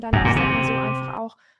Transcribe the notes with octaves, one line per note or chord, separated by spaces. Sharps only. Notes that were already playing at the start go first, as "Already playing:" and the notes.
F#2
A#2
C3